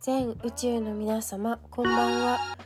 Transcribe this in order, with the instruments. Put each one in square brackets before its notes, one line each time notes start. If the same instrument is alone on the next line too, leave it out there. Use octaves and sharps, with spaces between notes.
[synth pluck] F#4 [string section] G#5 A#5 F6